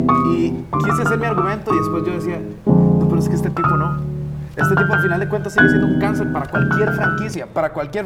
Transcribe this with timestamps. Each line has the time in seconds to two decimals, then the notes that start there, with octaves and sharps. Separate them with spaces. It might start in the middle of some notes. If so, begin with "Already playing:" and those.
Already playing: E2 C3 E3 G3
0.09 C#6 D#6
0.73 D#2 D3 G3 C6 D6
0.84 F6
0.89 D6 E6
1.05 D#6 F6
1.21 E6
1.30 D#6
1.38 D6 E6
1.70 G#2 E3 G#3 C#6 D#6
2.66 F2 D3 F3 G#3
3.57 E6
3.64 D2 D3 F#3 D#6 F6
4.61 G2 D3 F3 E6 F#6
4.77 F6 G6
4.93 F6 G6
5.58 E2 C3 D#3 F#6 G#6
6.55 D#2 C#3 F3 G#3 F6 G6
6.71 E6 F#6
6.87 F6 G6
7.03 E6 F#6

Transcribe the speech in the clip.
Y quise hacer mi argumento y después yo decía, no, pero es que este tipo no. Este tipo al final de cuentas sigue siendo un cáncer para cualquier franquicia, para cualquier